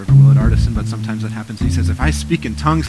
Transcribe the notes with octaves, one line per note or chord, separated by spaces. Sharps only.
C#3 G3
A1 D2
A2 A3
F2 D3
D2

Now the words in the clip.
ever will at Artisan, but sometimes that happens. And he says, If I speak in tongues